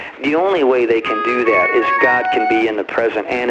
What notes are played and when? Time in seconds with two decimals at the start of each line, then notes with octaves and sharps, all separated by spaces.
1.04 G#4
1.45 C#6
1.63 F#4
1.80 C#5
1.99 A#5
2.21 F#5
2.40 F#5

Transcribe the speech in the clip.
the only way they can do that is God can be in the present and